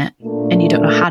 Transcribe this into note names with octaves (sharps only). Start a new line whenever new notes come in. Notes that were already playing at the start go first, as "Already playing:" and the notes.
A#2 A3 D4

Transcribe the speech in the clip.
it and you don't know how